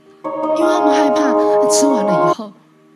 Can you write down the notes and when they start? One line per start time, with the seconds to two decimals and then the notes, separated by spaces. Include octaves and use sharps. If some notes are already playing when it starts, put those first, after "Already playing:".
0.24 D#4 C#5
0.42 D#4 D#5
0.60 G#3 F5
0.80 G#3
0.98 D#4
1.16 D#4
1.34 G#3
1.53 G#3
1.71 D#4
1.89 D#4 C#5
2.07 G#3 F4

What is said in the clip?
因为他们害怕吃完了以后，